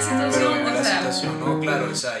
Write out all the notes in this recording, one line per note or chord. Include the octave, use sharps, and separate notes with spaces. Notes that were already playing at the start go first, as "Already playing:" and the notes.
Already playing: G#2
C4
D4
D4
C#4
F#3
D#3
D#3
G3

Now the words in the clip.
situación, Pero vivir o la sea, situación, no, claro, o sea,